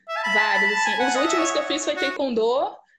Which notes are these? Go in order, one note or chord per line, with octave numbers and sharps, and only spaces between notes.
E5
A5
B5
A5
B5
A5
G#5
F#5
D#5
E5
C#5
F#4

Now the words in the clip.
Vários, assim. Os últimos que eu fiz foi taekwondo